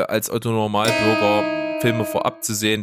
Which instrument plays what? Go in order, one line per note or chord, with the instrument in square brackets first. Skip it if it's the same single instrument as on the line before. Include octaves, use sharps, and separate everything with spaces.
[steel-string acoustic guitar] D#4 E4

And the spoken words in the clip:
als Otto Normalbürger Filme vorab zu sehen.